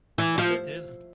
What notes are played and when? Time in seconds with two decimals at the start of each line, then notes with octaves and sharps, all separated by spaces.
0.18 E3
0.38 F3